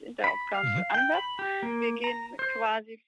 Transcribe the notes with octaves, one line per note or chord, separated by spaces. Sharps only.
B5
F5
G5
B5
G4
A#3
A#5
C5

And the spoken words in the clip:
Interop Council mhm. anders? Wir gehen quasi